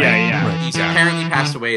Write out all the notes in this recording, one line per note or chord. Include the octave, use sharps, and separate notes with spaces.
F3
D3
E3
E3
D3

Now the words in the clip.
Yeah, yeah. Right. He's yeah. apparently passed away.